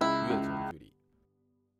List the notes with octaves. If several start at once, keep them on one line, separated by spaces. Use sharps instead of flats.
C#2 E4
C#2